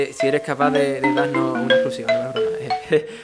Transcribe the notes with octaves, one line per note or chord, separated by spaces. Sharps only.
E5
C4
C#5
D4
B4
E4
A#3
C5
E5
A4
F#5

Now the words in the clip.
eres capaz de, darnos una exclusiva, no es broma. en